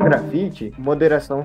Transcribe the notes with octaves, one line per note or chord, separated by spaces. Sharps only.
D3 D#3 G3 G#3 D#4